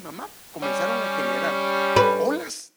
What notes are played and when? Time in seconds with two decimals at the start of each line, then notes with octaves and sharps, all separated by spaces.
0.62 G3 C#4
1.96 B4